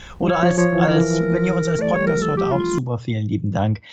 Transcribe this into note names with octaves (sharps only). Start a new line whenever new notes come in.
G3
F3 C#5
F3
F3 C#5
E3
C#5
E3 A#4
A3 D5
G3 C#5
F3 A#4
A4
G4
F4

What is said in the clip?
Oder als, als, wenn ihr uns als Podcast hört, auch super, vielen lieben Dank.